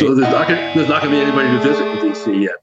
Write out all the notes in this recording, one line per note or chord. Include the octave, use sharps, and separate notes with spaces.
E4 D5 D#5 F#5 G#5
A3 G#4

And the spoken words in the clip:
So there's not gonna, there's not going to be anybody to visit in DC yet.